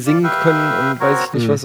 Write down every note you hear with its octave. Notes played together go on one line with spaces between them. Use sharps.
F4 D5
G4 B4 E5 F5
C4 F#4 A#4 C#5